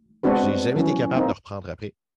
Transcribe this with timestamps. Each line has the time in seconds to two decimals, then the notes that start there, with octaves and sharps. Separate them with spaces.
0.23 G#3 B3 C4 D4 F#4 B4
0.76 E3 F#3 C#4
1.15 A#3 C4 D#4